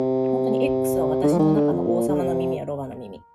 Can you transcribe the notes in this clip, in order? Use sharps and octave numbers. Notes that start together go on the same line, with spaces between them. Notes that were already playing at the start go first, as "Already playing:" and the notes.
Already playing: C3
D3
F3
D#3
D3
F2
A#2
D3
C3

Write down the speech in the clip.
本当に X は私の中の王様の耳やロバの耳。